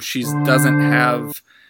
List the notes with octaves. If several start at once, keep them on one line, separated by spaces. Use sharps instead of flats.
D3 C5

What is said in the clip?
she doesn't have